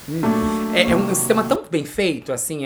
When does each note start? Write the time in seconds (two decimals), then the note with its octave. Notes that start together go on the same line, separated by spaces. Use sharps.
0.23 F#3 A3 A#3 D4 F#4
0.84 C3 D#3 F#3 A#3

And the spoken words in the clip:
Uhum. É, é um, é um sistema tão bem feito, assim.